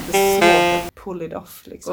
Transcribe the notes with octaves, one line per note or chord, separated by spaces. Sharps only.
G3
F3